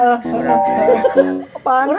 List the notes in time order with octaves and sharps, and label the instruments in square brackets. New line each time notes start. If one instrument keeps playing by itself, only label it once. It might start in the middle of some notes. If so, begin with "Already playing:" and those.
[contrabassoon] E2
[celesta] D5 G5 A#5
[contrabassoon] B1
F#2